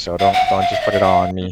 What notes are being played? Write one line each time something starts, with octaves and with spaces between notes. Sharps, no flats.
F5
F#5
F#5
F5
E5
D#5
E5
F5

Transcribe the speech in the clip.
So don't don't just put it all on me.